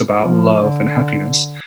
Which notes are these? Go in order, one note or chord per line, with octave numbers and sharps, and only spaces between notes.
F3
D3